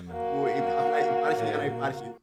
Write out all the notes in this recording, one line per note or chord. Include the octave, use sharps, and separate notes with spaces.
A#3 F#4